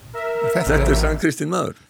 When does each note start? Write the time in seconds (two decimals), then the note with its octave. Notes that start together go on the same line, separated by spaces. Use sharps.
0.13 A#4 E5
0.67 A1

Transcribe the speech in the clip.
þetta, þetta er Sann Kristinn maður.